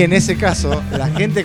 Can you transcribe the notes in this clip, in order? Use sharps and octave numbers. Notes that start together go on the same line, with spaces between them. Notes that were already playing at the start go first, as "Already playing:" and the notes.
Already playing: D3
F1 A3
F1
D#2 G3
F1
D3 D#3